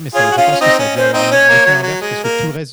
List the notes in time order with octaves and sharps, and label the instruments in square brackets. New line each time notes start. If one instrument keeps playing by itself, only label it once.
[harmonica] F4 G#4 [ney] C#5
[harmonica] F#4
[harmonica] C#4 F4 [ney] F5
[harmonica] C#4
[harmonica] C4 D#4 [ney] D#5
[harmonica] C#4
[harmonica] C#4 [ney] C5
[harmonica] C4 D#4
[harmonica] C#4 [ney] C#5
[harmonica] A#3
F#3
F#3
G#3
A#3